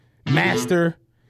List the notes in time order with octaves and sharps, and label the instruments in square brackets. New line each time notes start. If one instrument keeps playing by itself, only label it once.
[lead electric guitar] D3
[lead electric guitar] E3 [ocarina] F4
[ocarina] F4
[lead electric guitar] B2
[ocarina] A4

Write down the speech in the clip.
Master,